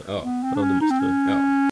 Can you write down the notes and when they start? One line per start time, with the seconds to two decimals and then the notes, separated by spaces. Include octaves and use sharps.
0.23 B3
0.43 C4
0.55 D4
0.62 C#4
0.81 D#4
0.91 C4
0.99 C#4